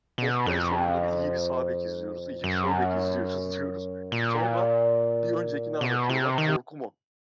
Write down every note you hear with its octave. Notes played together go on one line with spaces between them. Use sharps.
B2
F2
F#2
A#2
B2
C3
D#3